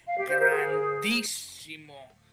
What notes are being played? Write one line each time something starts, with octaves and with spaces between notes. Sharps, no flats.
F5
G4
C5
A#4
G#4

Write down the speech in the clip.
grandissimo